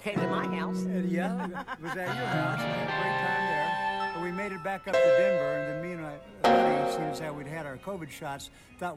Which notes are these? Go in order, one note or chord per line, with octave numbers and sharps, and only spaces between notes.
F#3 E4 A#4 B4
C3 F5 F#5
D#3
A#3 G#4 D5
G3 G4 C5 A5
E6
C5 E5
F#3 A#3 C4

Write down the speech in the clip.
came to my house. And yeah, it was at your house and had a great time there. But we made it back up to Denver, and then me and my buddy, seeing as how we'd had our COVID shots, thought